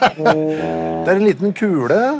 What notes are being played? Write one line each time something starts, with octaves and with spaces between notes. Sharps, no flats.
D#3
E2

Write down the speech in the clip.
Det er en liten kule